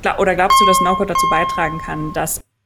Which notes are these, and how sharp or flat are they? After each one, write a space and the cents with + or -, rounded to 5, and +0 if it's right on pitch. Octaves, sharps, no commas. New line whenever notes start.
C6 +40
C6 +35